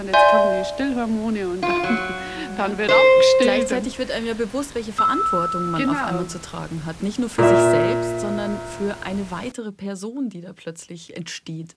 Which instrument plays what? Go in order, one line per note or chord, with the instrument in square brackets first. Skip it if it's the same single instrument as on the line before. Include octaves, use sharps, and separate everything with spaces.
[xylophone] D5 E5 G#5 C6 G6
[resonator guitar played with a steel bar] F4
F#3
C5
[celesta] E6
[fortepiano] A#2 E5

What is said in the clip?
Und jetzt kommen die Stillhormone und dann, dann ja. wird abgestillt. Gleichzeitig wird einem ja bewusst, welche Verantwortung man genau. auf einmal zu tragen hat. Nicht nur für sich selbst, sondern für eine weitere Person, die da plötzlich entsteht.